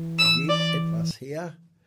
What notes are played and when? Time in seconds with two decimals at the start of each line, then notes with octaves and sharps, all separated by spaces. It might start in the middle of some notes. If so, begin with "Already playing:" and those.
Already playing: E3
0.19 E6
0.49 D5